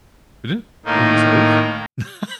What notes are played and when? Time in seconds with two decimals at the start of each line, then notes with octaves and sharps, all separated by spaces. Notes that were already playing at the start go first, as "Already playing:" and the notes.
0.85 A2 D#3 A#3 D#4